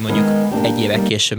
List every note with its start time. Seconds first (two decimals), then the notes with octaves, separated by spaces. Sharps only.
0.09 D#3 G#3 B3 D#4 G#4
0.51 A#3 D4 G4
0.93 G3 A#3 D#4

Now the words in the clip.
mondjuk egy évek később